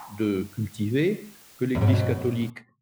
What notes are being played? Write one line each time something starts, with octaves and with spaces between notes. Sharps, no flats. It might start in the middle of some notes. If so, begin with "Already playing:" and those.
E2
G#2
A2
B2